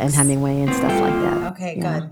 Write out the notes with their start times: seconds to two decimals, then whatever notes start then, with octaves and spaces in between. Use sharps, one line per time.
0.68 A2 B3 C4
0.89 G3 F4 A4 E5 G5
1.08 D#3 A#3 F4